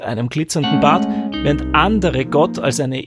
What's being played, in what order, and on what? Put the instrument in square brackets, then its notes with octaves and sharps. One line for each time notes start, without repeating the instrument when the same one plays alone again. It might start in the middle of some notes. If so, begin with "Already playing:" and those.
[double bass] G#3 C#4 [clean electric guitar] A3 F#5
[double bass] C2 [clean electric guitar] D#4
[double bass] F3 A#3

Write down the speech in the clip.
einem glitzernden Bart, während andere Gott als eine